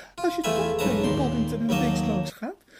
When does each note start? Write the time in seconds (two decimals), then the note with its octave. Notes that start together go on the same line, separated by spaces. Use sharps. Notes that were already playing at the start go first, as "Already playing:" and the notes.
0.18 F4
0.44 E2 A3 F4 E5 G#5 B5
0.79 B1 G#2 C#4 B4 A5 A#5
1.04 D#2 A#2 C6
1.69 D#2 F#3 A#3 D#5 A5